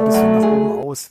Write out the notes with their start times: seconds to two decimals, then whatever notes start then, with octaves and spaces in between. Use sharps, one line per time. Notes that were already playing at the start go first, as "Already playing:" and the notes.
Already playing: A3 D5
0.14 F#3
0.43 G#4